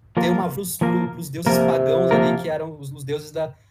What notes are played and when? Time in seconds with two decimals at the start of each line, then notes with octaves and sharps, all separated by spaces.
0.17 F3 A#3 F4 A#4
0.81 F3 A#3 F4 A#4
1.46 C3 F3 A#3 F4 A#4
2.11 F3 A#3 F4 A#4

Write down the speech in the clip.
ter uma luz para os deuses pagãos ali, que eram os, os deuses da,